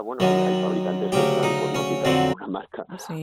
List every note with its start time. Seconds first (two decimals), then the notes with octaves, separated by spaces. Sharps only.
0.20 F#2 D#3 F#3
1.12 D2 C#3 F#3 G4
1.43 D#4
1.75 C#4
2.05 F2 D3 F#3 C4